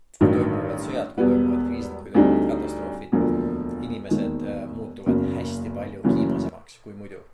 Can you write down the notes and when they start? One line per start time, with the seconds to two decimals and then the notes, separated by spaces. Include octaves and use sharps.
0.21 A1 G2 D#3 F#3
1.18 E1 E2 B2 G3 B3
2.15 D2 D3 G3 C4 D#4
3.12 E1 D2 D3 F3 A#3
4.09 E1 D#2 D#3 G#3
5.06 F#1 E2 C#3 F#3 A#3
6.04 F#1 F#2 C#3 E3 A3